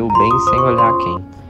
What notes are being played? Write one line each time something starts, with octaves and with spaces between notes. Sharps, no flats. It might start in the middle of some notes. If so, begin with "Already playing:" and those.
A#5
F4 C6
F4 D#6
C5 D#6
C#6
C5
F4 C6
F4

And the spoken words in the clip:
o bem sem olhar a quem